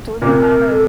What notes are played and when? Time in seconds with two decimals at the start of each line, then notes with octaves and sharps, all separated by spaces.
0.22 A#2
0.27 C3 A#4
0.70 A4